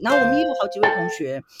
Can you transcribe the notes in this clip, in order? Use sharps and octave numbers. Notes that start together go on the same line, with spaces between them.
C5 F5
A4 G5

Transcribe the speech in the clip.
那我们也有好几位同学，